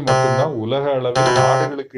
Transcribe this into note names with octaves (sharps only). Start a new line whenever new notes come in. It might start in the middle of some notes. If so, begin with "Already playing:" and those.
C3
C3
B2
C3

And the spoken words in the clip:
மட்டும்தான் உலக அளவில் நாடுகளுக்கு